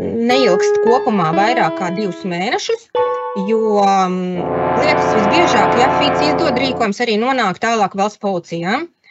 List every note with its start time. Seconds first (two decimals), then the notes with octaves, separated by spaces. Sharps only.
0.30 G#4
0.87 A5
1.33 E4
2.95 B4 A5 C#6
4.36 F2 B2 D3 E3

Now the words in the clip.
neilgst kopumā vairāk kā divus mēnešus, jo um, lietas visbiežāk, ja FITS izdod rīkojums, arī nonāk tālāk valsts policijā.